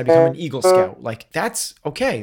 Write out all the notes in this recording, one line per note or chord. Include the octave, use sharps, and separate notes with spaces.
E3
F#3